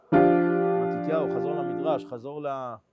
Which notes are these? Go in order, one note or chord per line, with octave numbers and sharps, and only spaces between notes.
F3 D4 F4 G4